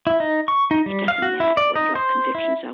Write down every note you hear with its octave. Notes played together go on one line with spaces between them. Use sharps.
E4
D#4
C#6
D#4
G3
F5
F#4
E4
D5
D#4
C5
E4